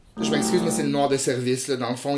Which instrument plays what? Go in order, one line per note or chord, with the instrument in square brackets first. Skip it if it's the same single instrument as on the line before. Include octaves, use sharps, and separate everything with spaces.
[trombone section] C2 F#3 [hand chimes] A3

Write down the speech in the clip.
je m'excuse mais c'est le noir de service là dans le fond.